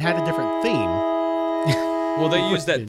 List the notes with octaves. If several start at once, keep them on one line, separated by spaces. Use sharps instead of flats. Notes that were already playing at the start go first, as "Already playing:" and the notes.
E4 G#4 D#5